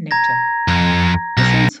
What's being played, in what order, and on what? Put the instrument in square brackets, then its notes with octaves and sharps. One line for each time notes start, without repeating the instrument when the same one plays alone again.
[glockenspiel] A#5 G#6 A#6
[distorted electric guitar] F2
[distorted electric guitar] B1 [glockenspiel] A#6